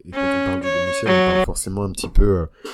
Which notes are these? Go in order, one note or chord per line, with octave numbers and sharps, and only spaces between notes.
C#4
C#5
F#3